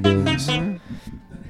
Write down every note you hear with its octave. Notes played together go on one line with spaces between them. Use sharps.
E4
D#4
B3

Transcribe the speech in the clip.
beings. Mhm.